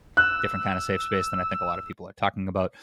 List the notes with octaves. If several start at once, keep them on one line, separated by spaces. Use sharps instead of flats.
E6 F#6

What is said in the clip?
different kind of safe space than I think a lot of people are talking about,